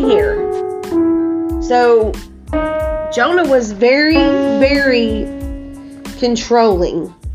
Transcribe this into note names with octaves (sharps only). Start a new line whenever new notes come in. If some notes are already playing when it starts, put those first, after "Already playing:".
A4
G#4
F#4
E4
D#4
C#4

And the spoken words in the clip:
here. So Jonah was very, very controlling.